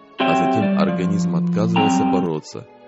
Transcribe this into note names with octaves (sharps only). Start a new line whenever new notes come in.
F#3 C4 G4 C#5 E5 G5
G3 D5
F3
F#2 G3 C4 G5 A#5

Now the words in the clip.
а затем организм отказывался бороться,